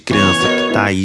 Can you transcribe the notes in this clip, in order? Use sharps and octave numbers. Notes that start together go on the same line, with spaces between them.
C#3 E3 B3 C#5
B3 F#4 A#4 D#5
B3 E4 B4